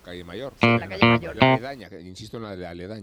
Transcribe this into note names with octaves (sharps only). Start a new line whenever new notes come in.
A#2
A#2
C3